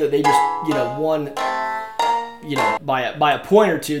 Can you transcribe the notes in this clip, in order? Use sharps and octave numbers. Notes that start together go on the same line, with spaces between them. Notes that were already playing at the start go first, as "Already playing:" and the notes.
D3 E3 G#4 B5
G#3
C3 A3 C4
A#3 A#5
E3 A3 C5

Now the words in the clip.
that they just you know won, you know by a, by a point or two.